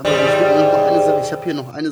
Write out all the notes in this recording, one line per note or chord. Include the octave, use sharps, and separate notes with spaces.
D#2 G#2 G3